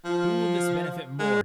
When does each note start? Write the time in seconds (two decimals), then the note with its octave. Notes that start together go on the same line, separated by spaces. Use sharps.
0.05 F3
1.19 G#3